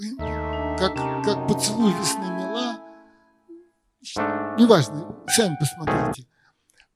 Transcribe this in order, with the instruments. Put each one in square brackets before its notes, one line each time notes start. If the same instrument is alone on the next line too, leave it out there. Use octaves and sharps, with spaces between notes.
[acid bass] D#2 [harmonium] A3 D#4 E5
[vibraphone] D4
[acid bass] C3 [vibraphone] C#4 A5 [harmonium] D#4 G4 A#4
[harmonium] F#2 D#4
[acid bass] A3 [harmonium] F4 G#4 G5
[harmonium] E4 G#5
[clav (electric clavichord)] G#2 A3 D4
F#5 G5
B1 G#2 D#3 A3 G#4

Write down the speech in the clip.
как, как поцелуй весны мила. Неважно, сами посмотрите.